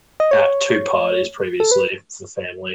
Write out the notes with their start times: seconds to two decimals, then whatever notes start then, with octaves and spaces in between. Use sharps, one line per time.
0.20 D#5
0.31 C#5
1.60 A4
1.71 B4